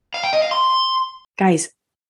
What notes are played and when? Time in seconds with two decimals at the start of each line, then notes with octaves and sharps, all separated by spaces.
0.14 F5
0.24 G5
0.33 D#5
0.42 F5
0.51 C6